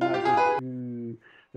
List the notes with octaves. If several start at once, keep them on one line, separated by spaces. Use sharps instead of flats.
F4
G4
G#4
B4